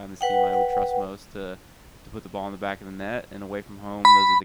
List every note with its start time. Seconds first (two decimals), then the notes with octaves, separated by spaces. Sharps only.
0.21 B4 F#5 G5
4.05 B5